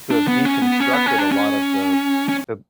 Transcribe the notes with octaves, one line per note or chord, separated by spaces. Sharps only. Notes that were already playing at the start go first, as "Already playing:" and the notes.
D4
B3
C#4
B3
C#4
B3
C#4
D4
C#4
C#4